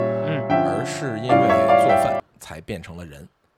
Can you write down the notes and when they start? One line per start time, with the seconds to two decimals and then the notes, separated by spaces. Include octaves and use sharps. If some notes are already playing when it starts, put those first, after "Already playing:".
Already playing: A#2 G3 C#4 C#5 E5
0.49 D3 F3 C#4 E5 G5
1.29 A2 G3 C#4 D5 F5
1.49 C#5 E5
1.69 D5 F5
1.89 E5 G5